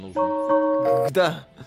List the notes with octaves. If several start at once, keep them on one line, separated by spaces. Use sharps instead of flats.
D#4 C#5 A#5 C#6
D#4 C#5 A#5 C#6
A#4 C#5 F5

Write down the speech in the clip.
нужно. Да.